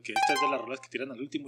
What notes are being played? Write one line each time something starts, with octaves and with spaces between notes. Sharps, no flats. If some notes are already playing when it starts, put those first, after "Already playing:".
G5
G#5
G5
C6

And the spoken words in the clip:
Que esta es de las rolas que tiran al último.